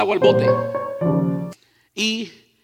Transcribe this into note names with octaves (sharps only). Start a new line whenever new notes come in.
C2 A#2 G3 C5
C5
C#5
C#5
D#2 C#3 F3 D5